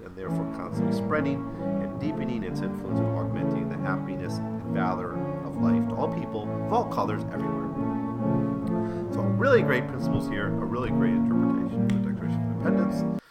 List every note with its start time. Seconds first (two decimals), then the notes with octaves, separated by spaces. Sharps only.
0.23 E3 A3 C#4
0.67 A2 E3 G3 A#3
1.12 E3 A#3 C#4
1.55 E3 G3 C#4
1.99 C#3 F3 A3
2.43 D3 G3 A#3
2.87 A2 F3 A3 C#4
3.32 C#3 E3 A3 C#4
3.76 D3 G3 C#4
4.20 A2 E3 A3
4.64 E3 A#3 C#4
5.09 D3 F3 C#4
5.53 A2 E3 A#3 C#4
5.97 E3 A3 C#4
6.41 A2 E3 A3 C#4
6.85 A2 E3 A#3 C#4
7.29 C#3 E3 A3 C#4
7.73 A#2 A3 C#4
8.17 C#3 F3 A3 C#4
8.61 A2 F3 A3
9.05 A2 G3 C#4
9.50 D3 A3 C#4
9.94 C#3 E3 A#3 C#4
10.38 A2 E3 A#3
10.82 C#3 E3 A#3 C#4
11.26 A#2 F3 C#4
11.70 A#2 G3 A#3
12.15 A2 E3 A#3
12.59 E3 G3 A#3 C#4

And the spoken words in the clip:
and therefore constantly spreading and deepening its influence and augmenting the happiness and valor of life to all people of all colors everywhere. So, really great principles here, a really great interpretation of the Declaration of Independence,